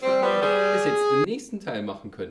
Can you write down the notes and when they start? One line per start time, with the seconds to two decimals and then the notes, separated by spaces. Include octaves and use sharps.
0.02 G3 C4
0.21 G3 B3
0.40 G3 G#4